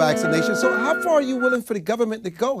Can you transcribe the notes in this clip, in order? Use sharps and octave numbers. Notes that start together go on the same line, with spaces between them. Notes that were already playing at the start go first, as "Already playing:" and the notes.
Already playing: B3
A3
A3 F6
B3
F#4
F6